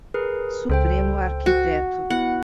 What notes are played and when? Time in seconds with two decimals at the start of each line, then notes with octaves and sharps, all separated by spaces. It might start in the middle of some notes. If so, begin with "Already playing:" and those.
0.14 G#4 A#4 B4
0.69 C#2 A4 C5 G5
1.46 F#4
2.10 B3 E4 F#5